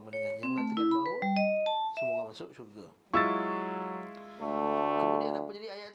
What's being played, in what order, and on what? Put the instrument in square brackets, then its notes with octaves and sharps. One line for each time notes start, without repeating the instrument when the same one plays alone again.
[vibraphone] C#5
C4
A3
E4
B5
B4
G3
D#5
A5
E5
[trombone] F#3 [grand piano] G#3 E4 F4 [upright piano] C#6 E6 A6
[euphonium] D2 [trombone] A3